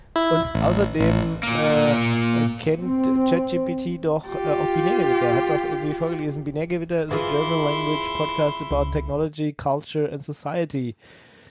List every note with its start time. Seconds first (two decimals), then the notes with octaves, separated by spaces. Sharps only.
0.16 E4
0.54 A1
0.98 A1
1.43 A#2 A#3
2.79 C4
4.27 F4 G4
7.11 E3 E4 F4 G#4 C6
8.71 C#2